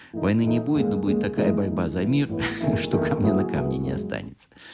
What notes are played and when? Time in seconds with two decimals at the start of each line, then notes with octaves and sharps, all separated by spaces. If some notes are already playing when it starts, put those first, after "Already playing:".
0.13 A2 E3 A3 D#4
0.43 A2 E3 A3 D#4
0.74 D#2 C#3 G#3
1.06 D#2 C#3 G#3
1.37 A2 E3 G#3 D#4
1.68 A2 E3 G#3 D#4
1.99 A1 A2 E3 B3
2.29 A1 A2 E3 B3
2.60 F#1 E2 D#3 A3 E4
2.91 F#1 E2 D#3 A3 E4
3.22 A2 F#3 B3 E4 G#4
3.54 A2 F#3 B3 E4 G#4
3.84 F#2 C#3 G#3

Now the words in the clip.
войны не будет, но будет такая борьба за мир, что камня на камне не останется.